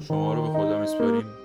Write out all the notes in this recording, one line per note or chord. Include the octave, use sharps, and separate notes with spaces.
D#3
D#4
A#3